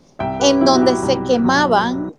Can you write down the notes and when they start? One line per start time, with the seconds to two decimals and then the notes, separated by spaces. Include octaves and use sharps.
0.19 C2 E5 G5
0.40 G4 B4
0.61 B2 F#3 E4 G4
0.75 F#4
0.81 E4 G4
1.03 C2
1.44 B2 F#3